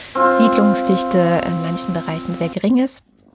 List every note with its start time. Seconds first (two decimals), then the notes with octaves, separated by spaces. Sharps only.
0.15 C4 F4